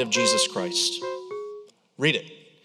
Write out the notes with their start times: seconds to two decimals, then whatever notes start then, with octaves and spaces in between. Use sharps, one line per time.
0.15 F#4 C5
0.58 F4
1.02 F#4 C5
1.31 G#4